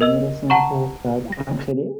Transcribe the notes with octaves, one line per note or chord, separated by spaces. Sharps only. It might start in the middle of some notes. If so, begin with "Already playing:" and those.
A#4 D#5 E6
F#5 A5 A#5 C#6
A#6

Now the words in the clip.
می‌رسن که خیلی